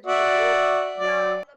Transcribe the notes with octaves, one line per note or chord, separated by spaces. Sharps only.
F#4 D5 E5
F#3 D5